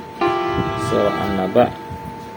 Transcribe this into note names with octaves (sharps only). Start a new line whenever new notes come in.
E4 F4 G4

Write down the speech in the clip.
surah An-Naba